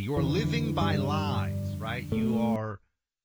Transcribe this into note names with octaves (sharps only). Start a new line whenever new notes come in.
F2 D3 E3
G2 G3
A2 A3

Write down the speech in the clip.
You are living by lies, right? You are